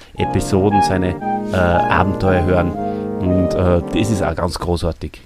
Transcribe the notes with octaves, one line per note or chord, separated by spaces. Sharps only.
C2 C3 F3 A#3 D4 G#5
D#2 D3 G3 A#3 G#5
A#2 G#3 D#4 G5
C2 A#2 G#3 D4 G#5
D#2 D3 G#3 C4 G5
G#2 D#3 A#3 F5
D#2 D3 G3 D#5
D#2 D3 G3 C4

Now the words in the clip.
Episoden, seine äh, Abenteuer hören. Und äh, das ist auch ganz großartig.